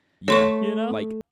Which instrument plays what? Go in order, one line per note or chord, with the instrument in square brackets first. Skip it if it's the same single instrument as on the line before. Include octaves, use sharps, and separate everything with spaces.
[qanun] A3 [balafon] C#5 C6 C#6